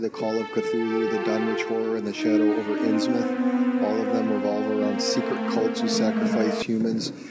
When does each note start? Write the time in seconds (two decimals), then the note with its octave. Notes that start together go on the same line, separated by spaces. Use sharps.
0.11 A4
0.78 G4
1.11 F4
2.10 D#4
2.43 D4
2.77 C4
3.09 B3
3.42 C4
3.76 B3
4.09 C4
4.76 A#3
5.09 A3
5.42 A#3
5.75 A3
6.08 G#3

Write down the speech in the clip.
the Call of Cthulhu, the Dunwich Horror, and the Shadow over Innsmouth. All of them revolve around secret cults who sacrifice humans